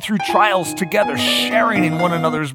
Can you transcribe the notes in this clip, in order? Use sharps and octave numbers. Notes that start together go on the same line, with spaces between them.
G5
F4 G#5
D#3
B3 G#5
D#5
D5
B3
D#5
D#3 F5
F5
B3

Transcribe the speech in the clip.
through trials together, sharing in one another's